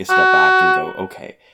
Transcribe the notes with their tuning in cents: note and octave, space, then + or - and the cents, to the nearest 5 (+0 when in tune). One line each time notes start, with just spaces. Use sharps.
F#4 +20